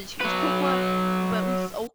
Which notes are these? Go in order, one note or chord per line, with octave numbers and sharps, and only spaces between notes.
F#3 B4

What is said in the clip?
ich, ich guck mal. Bei uns ist auch